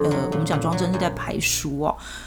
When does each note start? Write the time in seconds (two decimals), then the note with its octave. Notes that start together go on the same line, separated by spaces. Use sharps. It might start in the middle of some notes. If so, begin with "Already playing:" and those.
Already playing: F2 D3
0.11 F#3
0.32 A#2
0.53 A#2
0.72 F#3
0.94 F#2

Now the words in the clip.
呃，我们讲装帧是在排书哦。